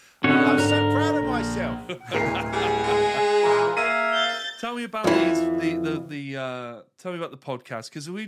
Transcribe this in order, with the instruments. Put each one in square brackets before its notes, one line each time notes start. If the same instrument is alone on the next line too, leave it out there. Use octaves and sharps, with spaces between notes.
[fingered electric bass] A2 C4 [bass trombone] D3 [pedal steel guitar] C#4 F#4 C#5
[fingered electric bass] G#2 [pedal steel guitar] A#4 A#5
[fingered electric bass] A#1
[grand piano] D1 A#4 C7 [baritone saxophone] E2
[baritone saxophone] G3 [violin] G#4 [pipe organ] F#5
[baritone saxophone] G#3
[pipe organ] A#2 E3 [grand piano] A#5
[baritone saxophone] A#3 [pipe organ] E5 F5 G#6 [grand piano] D#7
[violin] G6 A6
[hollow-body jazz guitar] F2 E3